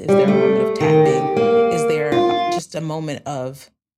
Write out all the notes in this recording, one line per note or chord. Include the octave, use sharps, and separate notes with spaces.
G3
A3
D#3
G4
A#3
F4